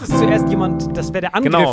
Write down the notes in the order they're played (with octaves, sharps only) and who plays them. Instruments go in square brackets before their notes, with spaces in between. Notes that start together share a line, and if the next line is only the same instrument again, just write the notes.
[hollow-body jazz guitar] D2 C3 E3 C5